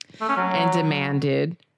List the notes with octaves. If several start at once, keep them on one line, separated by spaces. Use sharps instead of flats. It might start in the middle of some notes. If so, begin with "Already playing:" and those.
A3
C#4
F#3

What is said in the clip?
and demanded